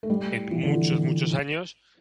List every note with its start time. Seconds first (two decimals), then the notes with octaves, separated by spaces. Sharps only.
0.03 A3
0.10 G3
0.51 E3
0.63 D3
0.75 E3
0.92 D3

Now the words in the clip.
en muchos, muchos años